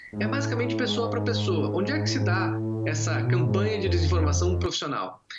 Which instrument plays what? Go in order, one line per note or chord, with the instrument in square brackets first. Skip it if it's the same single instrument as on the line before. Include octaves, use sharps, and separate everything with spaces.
[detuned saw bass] G#2
A2
G#2
A2
G#2
A2
B2
G#2
G2
F2